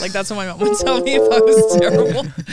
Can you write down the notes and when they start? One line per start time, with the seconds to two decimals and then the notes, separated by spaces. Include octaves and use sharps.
0.61 G#4
0.79 F3
1.12 A2
1.30 A3
1.70 F3
1.90 A2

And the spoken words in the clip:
Like, that's what my mom would tell me if I was terrible,